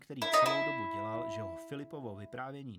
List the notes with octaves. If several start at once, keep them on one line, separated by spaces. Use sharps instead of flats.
E4
D#4
E4